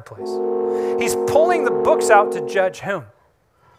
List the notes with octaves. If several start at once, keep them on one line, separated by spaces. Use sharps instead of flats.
A3 C4 F#4 A4 A#4